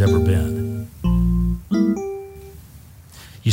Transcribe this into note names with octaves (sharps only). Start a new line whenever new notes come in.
G#2 A#3 G4
A#1 F3
G3 G#3 A#3 E4
G4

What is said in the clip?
ever been. You